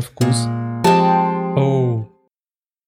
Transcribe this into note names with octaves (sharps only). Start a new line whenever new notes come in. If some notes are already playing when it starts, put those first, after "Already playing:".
A#2 G#3
F3 G#3 C4 G4 G5 A5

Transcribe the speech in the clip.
вкус? Оу.